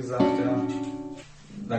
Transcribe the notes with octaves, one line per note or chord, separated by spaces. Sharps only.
C#4 D4 F#4